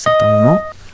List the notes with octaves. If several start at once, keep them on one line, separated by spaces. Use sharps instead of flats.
D#5